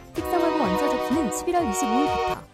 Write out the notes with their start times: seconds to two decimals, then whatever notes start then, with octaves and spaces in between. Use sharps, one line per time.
0.17 D#4 F#4 B4 D#5
1.56 F#4 A#4 D#5